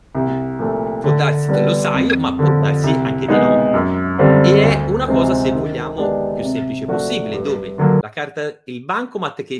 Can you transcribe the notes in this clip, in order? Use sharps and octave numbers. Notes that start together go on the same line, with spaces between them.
C2
A#2 F3 A3
D3
G3 B3 D4
F2
D3 F3
C2
B2 G#3 B3 D#4
F#2
D3 G3 C4 F4
D2
C3 F3 G#3 C4
D#3
G#3 B3 D4 G4
C3
F3 A3 D4 F#4
G2
D3 F#3 A#3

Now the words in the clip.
può darsi, lo sai, ma può darsi anche di no. E è una cosa, se vogliamo, più semplice possibile, dove la carta, il bancomat che